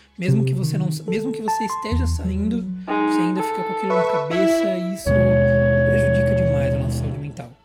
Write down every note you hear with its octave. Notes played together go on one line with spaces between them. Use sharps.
C3
D#3
A4
A5
C6
E2
F#3
G#3 D#4
A4
B4 E5 C#6
E4 E5
D#2 B2 G#3 C#5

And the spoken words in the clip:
mesmo que você não, mesmo que você esteja saindo, você ainda fica com aquilo na cabeça e isso prejudica demais a nossa saúde mental.